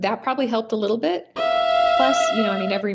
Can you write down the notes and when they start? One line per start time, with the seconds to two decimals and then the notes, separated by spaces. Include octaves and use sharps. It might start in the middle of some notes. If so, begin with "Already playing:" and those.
1.36 E5 F5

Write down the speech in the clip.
that probably helped a little bit. Plus, you know, I mean, every